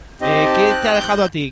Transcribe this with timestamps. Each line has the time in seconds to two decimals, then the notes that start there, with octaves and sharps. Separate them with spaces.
0.21 C4 D#4 G4 D#5
0.46 A5
0.70 F#6
0.93 G6